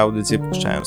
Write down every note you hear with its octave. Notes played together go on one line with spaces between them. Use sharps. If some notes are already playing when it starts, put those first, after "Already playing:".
Already playing: E3
D3
F#3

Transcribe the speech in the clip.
audycje puszczałem